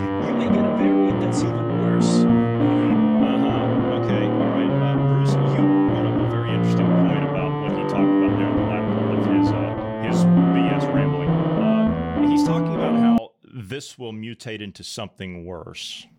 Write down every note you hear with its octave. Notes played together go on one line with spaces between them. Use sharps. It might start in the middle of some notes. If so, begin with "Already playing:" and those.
Already playing: G2
A#3
G3
D4
A#2
A#2
F3
A#3
A#2
D4
A3
C#4
A#2
A#2
G3
C#4
C#3
C#3
G3
D4
A#2
A#2
F3
C#4
D3
D3
G3
D4
A2
A2
G3
D4
A2
A2
F3
C#4
D3
D3
E3
A3
E2
D4
E3
A#3